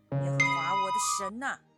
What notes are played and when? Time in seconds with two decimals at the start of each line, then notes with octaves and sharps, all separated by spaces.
0.12 C#3
0.40 B5 D#6 C7
1.00 D6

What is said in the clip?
耶和华我的神呐，